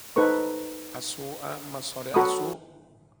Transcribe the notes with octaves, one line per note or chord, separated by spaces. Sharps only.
D#4 A4 B4 C5 C#6
F#4 A4 A#5 B5 C#6 D#6